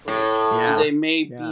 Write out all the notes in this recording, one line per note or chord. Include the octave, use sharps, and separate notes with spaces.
A2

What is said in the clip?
grade. Yeah, and they may yeah.